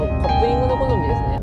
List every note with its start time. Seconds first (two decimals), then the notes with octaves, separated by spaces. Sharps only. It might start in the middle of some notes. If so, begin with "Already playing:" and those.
Already playing: G3 D#5
0.10 F2
0.24 G#5
0.29 A#3 G5
0.49 C#3
0.69 G3 A#5
0.89 F2 A#5
1.09 A#3 G#5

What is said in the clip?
カップリングの好みですね。